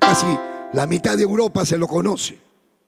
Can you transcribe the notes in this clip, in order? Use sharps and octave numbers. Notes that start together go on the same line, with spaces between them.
C4 E4 F4 G4 C5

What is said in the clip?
Casi la mitad de Europa se lo conoce.